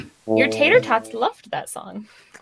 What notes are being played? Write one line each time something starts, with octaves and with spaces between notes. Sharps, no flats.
A2